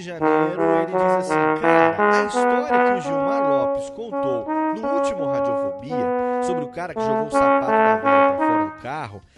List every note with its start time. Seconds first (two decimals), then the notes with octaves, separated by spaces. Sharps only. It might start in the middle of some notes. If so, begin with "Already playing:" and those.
0.21 D#3
0.58 E3
0.93 F#3
1.29 D#3
1.64 E3
1.99 G#3
2.34 B3
2.70 B3
3.06 C#4
4.12 C#4
4.47 D#4
4.84 C#4
5.19 C#4
5.91 B3
6.96 A3
7.33 C#4
7.68 A3
8.04 C#4
8.39 D#4